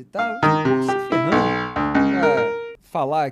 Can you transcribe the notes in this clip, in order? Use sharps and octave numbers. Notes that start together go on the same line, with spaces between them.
F5
D#3
C3
G4
E4
B1
D2
C#2
A#4
A#4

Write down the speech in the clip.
e tal, estão um pouco se ferrando para falar